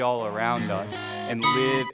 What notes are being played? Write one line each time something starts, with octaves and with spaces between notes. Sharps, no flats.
F3
G#2
G#2 F#4 F5
A1 D3 B5 D#6 C#7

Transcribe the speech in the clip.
all around us and live